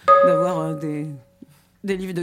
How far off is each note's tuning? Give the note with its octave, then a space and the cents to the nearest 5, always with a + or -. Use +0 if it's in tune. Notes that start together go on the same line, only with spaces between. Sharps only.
C#5 +0 D#6 +0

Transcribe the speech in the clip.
d'avoir euh, des, des livres de